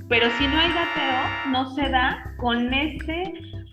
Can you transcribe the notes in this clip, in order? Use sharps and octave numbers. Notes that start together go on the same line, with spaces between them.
C#4 D4 E4 A4 F5 A#5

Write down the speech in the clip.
Pero si no hay gateo, no se da con ese